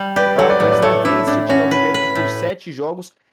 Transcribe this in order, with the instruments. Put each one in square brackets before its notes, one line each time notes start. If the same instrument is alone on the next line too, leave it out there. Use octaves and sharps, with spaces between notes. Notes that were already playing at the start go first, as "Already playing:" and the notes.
Already playing: [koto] G3
[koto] G4 [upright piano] B4 D5
[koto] F#3 [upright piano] A4 C#5
[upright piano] B4 D5
[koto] A2 [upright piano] B4 D5
[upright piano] B4 D5
[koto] A3 [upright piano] A4 C#5
[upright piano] D4 [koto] E4
[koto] A2 [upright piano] D4
[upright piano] C#4 [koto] F#4
[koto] B4
B4
A2